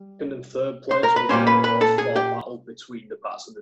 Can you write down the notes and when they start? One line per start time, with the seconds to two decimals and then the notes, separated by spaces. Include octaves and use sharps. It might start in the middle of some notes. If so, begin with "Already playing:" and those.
Already playing: G3
0.91 C5 C6
1.03 A#4 A#5
1.16 B4 B5
1.29 A#2 G3 A#3 C#4 C5 C6
1.47 B4 B5
1.64 B4 B5
1.81 A4 A5
1.98 G#4 G#5
2.16 G4 G5